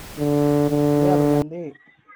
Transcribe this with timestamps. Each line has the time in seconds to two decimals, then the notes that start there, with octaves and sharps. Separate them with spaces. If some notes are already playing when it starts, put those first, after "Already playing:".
0.19 D3
0.70 D3